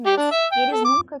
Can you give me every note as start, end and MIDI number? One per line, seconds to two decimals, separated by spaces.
0.06 0.16 67
0.17 0.27 62
0.32 0.45 76
0.52 0.67 79
0.73 0.85 69
0.85 0.99 86